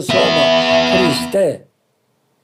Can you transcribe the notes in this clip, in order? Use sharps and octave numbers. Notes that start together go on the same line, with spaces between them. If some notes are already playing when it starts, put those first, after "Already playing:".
B3 E5